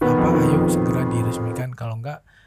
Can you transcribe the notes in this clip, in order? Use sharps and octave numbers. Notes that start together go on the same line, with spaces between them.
D#3 B3
F2
D#3
F2